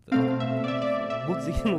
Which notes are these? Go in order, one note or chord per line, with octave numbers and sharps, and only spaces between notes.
B2 A3 C4 F5
E5
D5
E5
D5
E5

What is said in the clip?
त बुक चाहिँ किन्नु